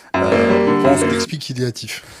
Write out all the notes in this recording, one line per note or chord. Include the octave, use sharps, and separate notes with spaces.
F#2
A#3
G3
D3
F#2
A#3